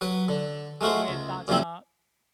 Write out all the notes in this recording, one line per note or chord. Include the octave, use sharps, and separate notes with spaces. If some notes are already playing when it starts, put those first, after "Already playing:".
F#3 B4
D3
G#3 A3 F4 F#4 C5
C#2
F#2 A#2 C#3 F3 C4 E4